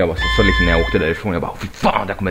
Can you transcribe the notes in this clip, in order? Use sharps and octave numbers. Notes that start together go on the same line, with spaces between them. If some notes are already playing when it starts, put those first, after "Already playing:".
A1 C6 A6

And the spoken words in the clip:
Jag bara, så, så liksom när jag åkte därifrån, jag bara fy fan, det kommer